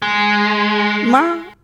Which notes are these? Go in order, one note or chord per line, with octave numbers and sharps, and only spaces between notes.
G#3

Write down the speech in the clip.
مع